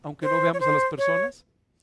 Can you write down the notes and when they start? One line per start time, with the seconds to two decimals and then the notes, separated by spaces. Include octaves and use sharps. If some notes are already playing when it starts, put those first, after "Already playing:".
0.22 C5
0.54 C#5
0.60 C5
0.98 C#5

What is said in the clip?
aunque no veamos a las personas?